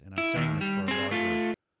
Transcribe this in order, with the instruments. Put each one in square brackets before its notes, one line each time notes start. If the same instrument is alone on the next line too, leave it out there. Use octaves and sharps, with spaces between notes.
[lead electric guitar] E4
D#2 D#3
G3
C4 G#4
A3 F4